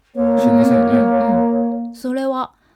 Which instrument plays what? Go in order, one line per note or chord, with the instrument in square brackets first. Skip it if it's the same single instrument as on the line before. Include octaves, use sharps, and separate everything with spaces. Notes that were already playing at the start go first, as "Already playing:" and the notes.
[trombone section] A#3 [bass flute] C#5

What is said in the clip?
しれませんよね。うんうんうんそれは